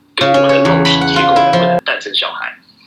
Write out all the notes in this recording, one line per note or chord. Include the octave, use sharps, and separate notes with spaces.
C#3
C#4
C#5
E2
B5
F#5
F4
E4
F3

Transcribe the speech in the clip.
跟我的肉体结构能不能诞生小孩。